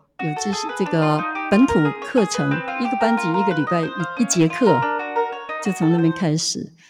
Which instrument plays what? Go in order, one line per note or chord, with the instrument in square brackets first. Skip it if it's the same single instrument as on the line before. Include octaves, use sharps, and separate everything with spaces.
[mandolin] F#4
A4
G#4
B4
D4
F4
D#4
G4
F4
A#4
G#4
C#5
G#4
B4
C4
F4
G4
A#4
F4
A#4
B4
D#5
C5
F5
C#4
E4
F4
A#4
D4
F#4
A#4
C#5
D#4
F#4
A4
C5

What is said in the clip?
有这些这个本土课程，一个班级一个礼拜一一节课，就从那边开始。